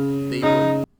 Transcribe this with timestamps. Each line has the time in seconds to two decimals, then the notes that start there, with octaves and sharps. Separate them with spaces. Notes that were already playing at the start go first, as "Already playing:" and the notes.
Already playing: C#3
0.43 C#3 D#4